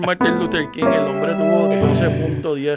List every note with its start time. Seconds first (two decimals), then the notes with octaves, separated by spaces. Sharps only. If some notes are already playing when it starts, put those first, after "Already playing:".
0.21 C2 A2 A3 B3
0.82 G3 A#3 C#4 E5
1.81 F#2 B2 D3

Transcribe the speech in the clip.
Martin Luther King, el hombre tuvo 12.10